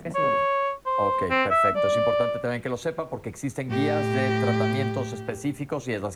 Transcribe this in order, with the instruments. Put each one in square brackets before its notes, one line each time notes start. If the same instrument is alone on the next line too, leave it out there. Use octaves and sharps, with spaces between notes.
[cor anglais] C#5
C5
C4
E5
D5
[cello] A2 G4